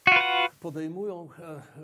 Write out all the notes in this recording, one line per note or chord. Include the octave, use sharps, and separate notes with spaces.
F4 F#4 B4 F#5